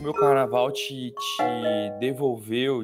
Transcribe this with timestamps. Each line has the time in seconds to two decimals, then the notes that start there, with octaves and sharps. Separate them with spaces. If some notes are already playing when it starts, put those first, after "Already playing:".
0.14 G#4 A#4 A#5
1.17 C#6
1.39 D#4 B4 C#5 F5 F#5 G#5
1.62 B4 D#5 G5